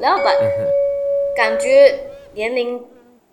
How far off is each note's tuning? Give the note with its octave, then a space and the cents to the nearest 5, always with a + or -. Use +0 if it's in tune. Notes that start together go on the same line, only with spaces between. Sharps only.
C#5 +25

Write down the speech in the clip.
然后把感觉年龄